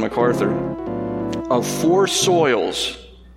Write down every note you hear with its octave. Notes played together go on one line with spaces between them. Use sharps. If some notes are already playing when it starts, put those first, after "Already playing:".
G#4
C#3 F3 G#3 C4 E4 G4
F4
E4
F#4
A2 F#3 B3 D4 F4
E4
D3 G3 B3 F4
F#4
C3 D#3 G#3 F4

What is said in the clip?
MacArthur. Of four soils,